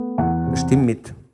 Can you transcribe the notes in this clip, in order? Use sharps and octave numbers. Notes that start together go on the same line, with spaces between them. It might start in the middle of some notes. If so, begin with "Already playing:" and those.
Already playing: A3 B3
E2 F#5
C3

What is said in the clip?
bestimmt mit